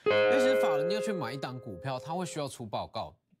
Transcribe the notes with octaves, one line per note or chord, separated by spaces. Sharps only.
G#4 C5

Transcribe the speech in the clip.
因为其实法人要去买一档股票，他会需要出报告，